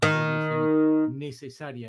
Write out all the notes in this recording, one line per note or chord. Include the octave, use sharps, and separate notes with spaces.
D#3